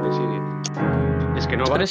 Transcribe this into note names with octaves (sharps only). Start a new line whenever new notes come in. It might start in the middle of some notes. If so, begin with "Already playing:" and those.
Already playing: D3 G3 B3 D#4 F#4
E2 C3 D#3 G#3 C#4